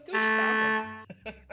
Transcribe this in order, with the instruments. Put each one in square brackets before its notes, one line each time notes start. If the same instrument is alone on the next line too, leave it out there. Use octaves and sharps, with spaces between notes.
[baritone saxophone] A3